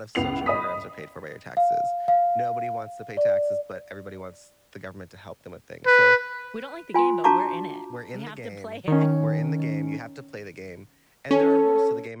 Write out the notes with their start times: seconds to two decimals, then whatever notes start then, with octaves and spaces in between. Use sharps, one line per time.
0.15 C#2 C#3 B3 E4 C7 F7
0.46 D#5 B5 D#6 B6
1.57 F5
2.08 F5
3.17 D5
5.86 B4
6.94 F4 G#5 C6
7.24 D4 F#4 A5 A#5 C#6 D6
8.88 D#3 C#4
11.31 C#4 A4